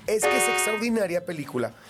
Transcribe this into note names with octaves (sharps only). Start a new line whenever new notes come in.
D#4 F#4 G#4 D5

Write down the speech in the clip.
Es que es extraordinaria película,